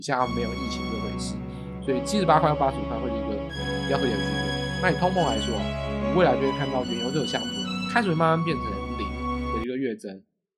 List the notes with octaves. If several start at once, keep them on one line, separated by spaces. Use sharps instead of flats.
C#2 B2 F#3 C#6
C#2 C#3 E3 C#4
C#2 C#3 F#3 B3 G#6
C#2 C#3 G#3 C#4 F#6
E5
C#5
B5
G#1 F#2 F#3 B3 F#6
E6
C#6
C#2 B2 B3